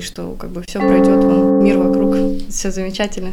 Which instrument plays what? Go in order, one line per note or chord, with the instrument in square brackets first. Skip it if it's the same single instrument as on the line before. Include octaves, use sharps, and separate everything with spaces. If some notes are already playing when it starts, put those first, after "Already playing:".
[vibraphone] G3 C#4 A4 C5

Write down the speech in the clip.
что как бы все пройдет, вон мир вокруг, все замечательно,